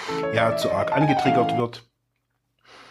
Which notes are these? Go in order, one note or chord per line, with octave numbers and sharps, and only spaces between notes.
C#3 E3 A3 A4
C#5
D5
E5
D#5
D5
D#5
A5
G#5
G5
F#5
C#3 E3 A3 F5